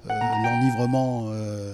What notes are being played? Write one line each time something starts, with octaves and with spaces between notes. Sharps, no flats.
F#5
A#5
A#5
G5